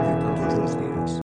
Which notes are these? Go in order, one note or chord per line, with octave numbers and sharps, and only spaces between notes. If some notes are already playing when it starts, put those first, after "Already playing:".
Already playing: E1 E2 C#3 E3 E5
E1 E2 C#3 E3
E2 E3